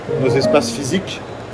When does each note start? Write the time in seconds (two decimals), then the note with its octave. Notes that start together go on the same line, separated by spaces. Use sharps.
0.09 C#3 A#4
0.18 C#5
0.26 C#4 A#4
0.36 C#5
0.43 A#3 D#5
0.51 C#5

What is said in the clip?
nos espaces physiques